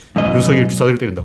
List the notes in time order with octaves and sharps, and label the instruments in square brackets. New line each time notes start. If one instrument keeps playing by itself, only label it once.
[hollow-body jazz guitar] F#2 B2 D#5